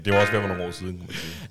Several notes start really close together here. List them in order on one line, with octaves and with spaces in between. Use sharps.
F4 G#3 D#4